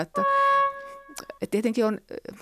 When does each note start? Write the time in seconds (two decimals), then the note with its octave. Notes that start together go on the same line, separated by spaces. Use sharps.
0.16 C#5